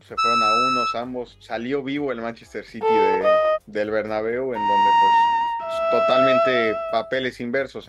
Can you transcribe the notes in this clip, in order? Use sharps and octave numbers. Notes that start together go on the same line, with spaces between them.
E6
A4
D#5
A#5
E5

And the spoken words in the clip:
se fueron a unos ambos, salió vivo el Manchester City de, del Bernabéu, en donde pues totalmente papeles inversos.